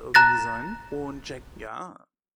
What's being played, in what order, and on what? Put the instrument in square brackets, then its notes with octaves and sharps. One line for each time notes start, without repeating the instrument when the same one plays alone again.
[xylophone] A5 A#5 F#6 A6 A#6